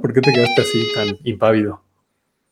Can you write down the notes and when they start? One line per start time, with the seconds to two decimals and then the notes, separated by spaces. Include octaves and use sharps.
0.24 G#5
0.35 E5
0.46 G5
0.57 G#4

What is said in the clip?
¿Por qué te quedaste así tan impávido?